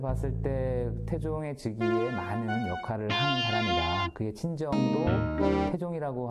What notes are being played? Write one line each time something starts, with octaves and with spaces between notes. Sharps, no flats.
A1
F4
F#5
F4
C3 G#3 A#3 D#4
D#2 A2
C2 G3 D4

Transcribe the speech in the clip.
봤을 때 태종의 즉위에 많은 역할을 하는 사람이다. 그의 친정도 태종이라고